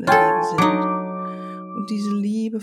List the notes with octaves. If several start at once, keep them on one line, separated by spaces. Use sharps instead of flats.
F4 A4 C#5 G5 G#5
F#3 D#4 D6